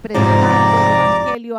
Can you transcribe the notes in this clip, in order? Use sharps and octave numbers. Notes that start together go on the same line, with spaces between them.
F2 G#2 C3 D5 A#5 D6